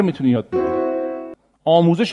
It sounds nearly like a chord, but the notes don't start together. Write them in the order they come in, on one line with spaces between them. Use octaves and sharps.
F#4 C4 E4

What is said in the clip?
می‌تونه یاد بگیره. آموزش